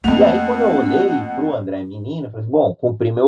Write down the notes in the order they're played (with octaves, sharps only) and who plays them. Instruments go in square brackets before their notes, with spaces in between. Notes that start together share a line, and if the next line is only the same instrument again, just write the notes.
[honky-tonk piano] F2 F7 [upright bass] A3 A#3 [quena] F#5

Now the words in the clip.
E aí, quando eu olhei para o André menino, eu falei: assim, bom, cumpri meu